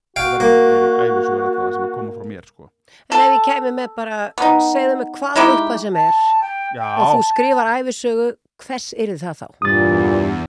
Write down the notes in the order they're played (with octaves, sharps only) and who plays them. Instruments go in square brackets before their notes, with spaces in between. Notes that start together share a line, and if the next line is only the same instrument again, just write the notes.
[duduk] F#4 [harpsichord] F5 G5
[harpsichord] A#3
[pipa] A4
B3 D#4
G#3 D#4 E4 G4
[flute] A5
G5
G5
A5
[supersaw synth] E2 [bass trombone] G2 [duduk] A#2 [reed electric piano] D#6 A6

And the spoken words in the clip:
það verði ekki fleiri æfisugur allavega sem að koma frá mér, sko. En ef ég kemi með bara, segðu mig hvaða uppað sem er Já, og þú skrifar æfisögu, hvers er það þá?